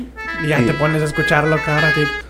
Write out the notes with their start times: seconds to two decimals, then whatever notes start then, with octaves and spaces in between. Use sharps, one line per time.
0.17 A4
0.28 E4
0.38 E4
1.13 G#4
1.45 B4
1.55 A4
1.66 A4
1.77 G#4
1.93 G#4
2.04 G#4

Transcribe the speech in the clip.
Y ya Y- te pones a escucharlo cada ratito.